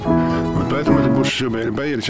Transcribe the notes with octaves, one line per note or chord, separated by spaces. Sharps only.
E3 B3 E4
C#3 G#3 C#4 E4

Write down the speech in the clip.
Вот поэтому это больше всего боялись.